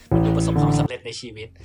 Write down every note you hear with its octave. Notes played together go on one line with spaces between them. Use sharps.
A1
D3